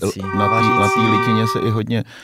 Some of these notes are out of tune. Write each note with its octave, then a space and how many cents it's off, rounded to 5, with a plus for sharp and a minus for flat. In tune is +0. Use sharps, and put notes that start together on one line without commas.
G4 -30 A#5 +0 D6 +0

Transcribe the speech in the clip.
na na litině se i hodně